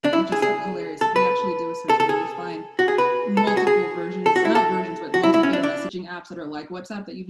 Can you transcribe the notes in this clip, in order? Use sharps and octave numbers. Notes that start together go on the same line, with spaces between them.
D4
E4
G#4
G#4
A4
B4
A4
A4
G#4
F#4
G#4
B4
A4
G#4
F#4
G#4
A4
F#4
E4
A4
F#4
E4
E4
C#4
D4
D4